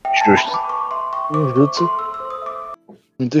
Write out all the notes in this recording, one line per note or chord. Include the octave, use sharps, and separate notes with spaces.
E5 G5
G#5
A5
G5
B5
B4
D6
B4 C#6
E5 C6
G5 C#6
C5 D6
E5 C#6
A4 C6
A4 E6
E6
C5
D#6
E5 D6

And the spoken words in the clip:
Justo. Um jutsu. Muito